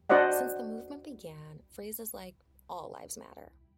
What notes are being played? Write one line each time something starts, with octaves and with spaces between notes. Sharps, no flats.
D4 F#4 C5 D5 D#5 F#5